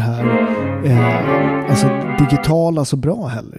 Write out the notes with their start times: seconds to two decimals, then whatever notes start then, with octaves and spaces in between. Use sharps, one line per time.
0.20 A3 A#3 D#4 G#4 C5
0.59 G2 C#3
0.93 F3 B3 E4 G#4 B4 C#5
1.24 D3 C#4 F4 G4 A4 D5
1.62 G#3 C#4 F#4 G4 C#5
2.06 B3 G4 F5